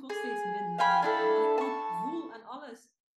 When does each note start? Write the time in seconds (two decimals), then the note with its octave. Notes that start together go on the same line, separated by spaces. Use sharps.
0.10 G#4
0.78 F5 G5 G#5 B5
1.02 D4 E4 A4
1.58 A5 C#6